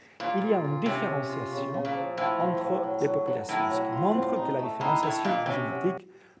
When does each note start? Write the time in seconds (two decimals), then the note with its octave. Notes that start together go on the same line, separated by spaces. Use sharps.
0.20 A#2 F4
0.41 F4
0.64 F4
0.85 C3 C#4
1.08 C#4
1.29 F4
1.52 C#3
1.74 C#3
1.85 A#2
1.95 F3
2.17 A2 F3
2.40 F3
2.62 F3
2.83 F#3
3.04 F#3
3.27 F#3
3.49 A2 A#4
3.71 F#3
3.92 F4
4.14 C4
4.36 D#4
4.59 A3
4.80 A2 D#4
5.03 A2 A3
5.24 A#2 D#3
5.46 C3 C#4
5.68 F#3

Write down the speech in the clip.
il y a une différenciation entre les populations, ce qui montre que la différenciation génétique,